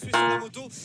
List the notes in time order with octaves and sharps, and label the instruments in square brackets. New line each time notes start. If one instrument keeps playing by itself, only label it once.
[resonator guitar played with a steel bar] A#2